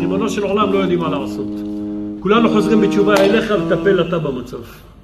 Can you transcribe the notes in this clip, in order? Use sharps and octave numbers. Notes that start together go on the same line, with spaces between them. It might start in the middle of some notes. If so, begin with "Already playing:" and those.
Already playing: F#2
F#2
F#2
E2
F#2
G#2
D#3
E3